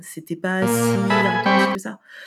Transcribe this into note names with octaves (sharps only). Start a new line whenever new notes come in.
A#2
G#4 A4 B4 E5 B5
G#5
G3 C4 G5 B5 C#6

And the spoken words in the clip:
C'était pas si intense que ça.